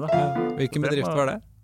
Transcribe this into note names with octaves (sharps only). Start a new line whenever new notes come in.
E5
F2 F5
D3 F3 B3